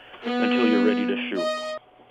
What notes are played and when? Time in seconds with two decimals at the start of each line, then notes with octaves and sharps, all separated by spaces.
0.23 B3
1.36 D#5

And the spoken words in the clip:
until you're ready to shoot.